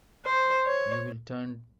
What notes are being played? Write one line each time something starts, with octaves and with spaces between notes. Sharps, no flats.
C5
C#5